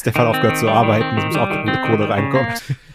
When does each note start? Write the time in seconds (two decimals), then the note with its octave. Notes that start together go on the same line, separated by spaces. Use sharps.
0.16 D#3
0.34 C4
0.50 D#3
0.67 G3
0.83 D#3
1.01 C4
1.17 D#3
1.35 G3
1.50 D#3
1.68 C4
1.85 D#3
2.01 G3
2.18 C#3
2.35 A#3